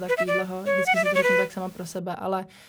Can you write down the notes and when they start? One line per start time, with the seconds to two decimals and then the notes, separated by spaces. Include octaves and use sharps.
0.09 B4
0.17 E5
0.28 D5
0.66 C#5
0.86 F#5
0.95 E5
1.05 D5
1.15 C#5
1.23 B4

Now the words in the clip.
takového. Vždycky se to řeknu tak sama pro sebe, ale